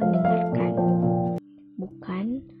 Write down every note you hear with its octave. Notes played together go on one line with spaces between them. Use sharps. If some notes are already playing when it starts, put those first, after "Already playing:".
F3 F5
E5
A3 F5
A#2
F3 G5
A#2